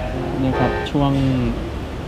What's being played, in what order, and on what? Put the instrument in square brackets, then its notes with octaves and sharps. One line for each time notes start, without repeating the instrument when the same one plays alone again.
[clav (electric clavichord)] C3 [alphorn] F4
[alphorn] F3 [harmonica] G#3 G5 A5 [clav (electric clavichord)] A#4 C#5 D#5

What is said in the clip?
นะครับช่วง